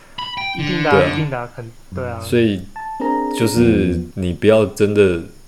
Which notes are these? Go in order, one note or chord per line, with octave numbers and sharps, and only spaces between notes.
B5
G5
D3
F#2
A5
C4 D4 G#4 A#4 A#5
E2 F3 B3